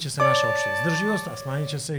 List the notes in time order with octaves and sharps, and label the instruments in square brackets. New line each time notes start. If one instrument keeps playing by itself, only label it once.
[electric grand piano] C#5 D5 D6 [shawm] A5